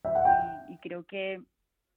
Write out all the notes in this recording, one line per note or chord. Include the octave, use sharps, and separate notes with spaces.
E5
F#5
G5